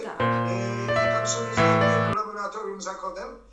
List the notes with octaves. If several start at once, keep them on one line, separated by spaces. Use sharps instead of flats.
A#2 C5
D5
E5
D5
A2 E3 E5
D5